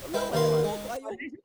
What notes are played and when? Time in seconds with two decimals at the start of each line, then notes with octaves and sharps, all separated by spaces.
0.14 G#3 E4 B4 G5
0.33 D#2 A#4 B4 F5 C6
0.65 G#3